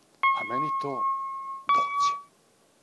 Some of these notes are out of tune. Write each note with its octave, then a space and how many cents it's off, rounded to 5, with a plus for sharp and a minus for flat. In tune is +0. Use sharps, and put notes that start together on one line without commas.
C#6 -40
C#6 +45